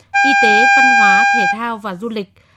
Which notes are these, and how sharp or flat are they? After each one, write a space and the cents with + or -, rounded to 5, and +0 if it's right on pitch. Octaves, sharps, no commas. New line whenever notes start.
G5 +40